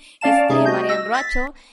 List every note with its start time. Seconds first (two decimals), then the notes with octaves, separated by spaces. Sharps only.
0.21 C#4 D5 F5 A5 E7
0.49 C3 A3 C#4 D#4 G#4
0.65 F#4 D#5 G6
0.89 E6 A#6
1.14 A6 B6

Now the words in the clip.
este, Marian Roacho,